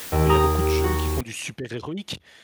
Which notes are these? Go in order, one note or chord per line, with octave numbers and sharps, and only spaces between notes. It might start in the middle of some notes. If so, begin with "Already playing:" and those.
D#2
G4 A#5 D#6
F#4